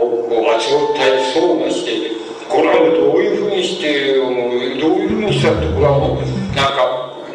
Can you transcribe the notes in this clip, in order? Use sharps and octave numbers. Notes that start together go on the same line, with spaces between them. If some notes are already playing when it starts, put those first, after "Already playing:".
A5
C5 D#5
B4
A3
C#3
A2
D#2
F2
C#3
C2
C3
G3
D#1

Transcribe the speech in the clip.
こう集ったりそうなしてこれはもうどういうふうにしてどういうふうにしたってこれはもうなんか